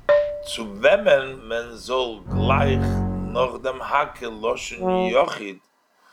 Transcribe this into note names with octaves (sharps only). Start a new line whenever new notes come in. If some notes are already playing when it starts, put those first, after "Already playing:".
D5
F#1 F#3
F#3